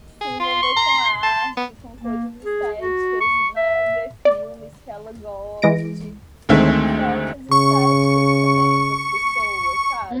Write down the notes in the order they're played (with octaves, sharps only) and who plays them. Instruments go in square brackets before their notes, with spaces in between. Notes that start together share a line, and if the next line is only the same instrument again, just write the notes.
[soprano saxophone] G#4
[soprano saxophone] F4 [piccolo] C6
[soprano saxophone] C#6
A#5
A5
B3
[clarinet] A#3
G#4
F#4
C#6
E5
[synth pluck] D5
E3 G#3 A#6 D7
[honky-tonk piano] D2 D#3 G#3 A3 C4 E5
[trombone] C#3 [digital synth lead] C#6